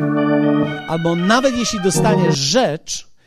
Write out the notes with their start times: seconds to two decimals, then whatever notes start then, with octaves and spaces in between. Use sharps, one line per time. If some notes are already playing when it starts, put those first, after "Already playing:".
Already playing: D3 A3 D4
0.17 D5
0.43 D#5
0.67 F#5
0.93 F#5
1.18 D#5
1.43 D5
1.60 D#5
1.78 G5
1.94 D#3 F#3 A#3 A5
2.12 A#5